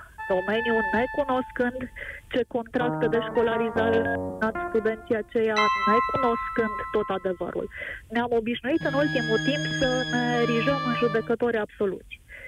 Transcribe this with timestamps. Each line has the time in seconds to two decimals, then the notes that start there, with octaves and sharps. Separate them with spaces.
0.20 A5
2.80 D#3
3.15 A3
3.35 A#5
3.52 A#3
3.76 F#2
4.55 F4
5.57 C6 E6 B6
8.81 D#3 G#6
10.34 D5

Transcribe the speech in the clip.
domeniu, necunoscând ce contracte de școlarizare studenții aceia, necunoscând tot adevărrul. Ne-am obișnuit în ultimul timp să ne rijăm în judecători absoluți.